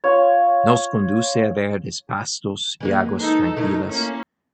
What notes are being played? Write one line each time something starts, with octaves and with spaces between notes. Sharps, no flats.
F4 C#5
E3 G#3 A#3
D#4 A4
A3 D#4 E4 A#4
A#3 C#4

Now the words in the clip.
Nos conduce a verdes pastos y aguas tranquilas.